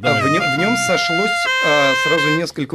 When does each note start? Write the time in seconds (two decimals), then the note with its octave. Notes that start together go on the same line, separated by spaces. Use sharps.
0.04 F5
0.22 D#5
0.40 F5
0.58 F5
1.46 C5
2.17 C5